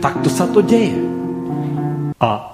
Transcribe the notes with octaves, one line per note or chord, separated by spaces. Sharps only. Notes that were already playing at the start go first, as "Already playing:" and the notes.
Already playing: F3
C3
A#3
F3
F3
F3
D3
D3